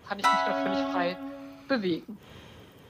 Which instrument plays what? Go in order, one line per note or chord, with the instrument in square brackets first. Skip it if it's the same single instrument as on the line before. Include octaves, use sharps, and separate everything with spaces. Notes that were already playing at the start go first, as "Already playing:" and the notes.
[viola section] C#4 [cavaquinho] E5 F#5 B5